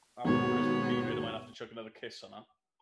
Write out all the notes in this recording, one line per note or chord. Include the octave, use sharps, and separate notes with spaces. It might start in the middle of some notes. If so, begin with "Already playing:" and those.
D#2 G#2 B2 B3 C#5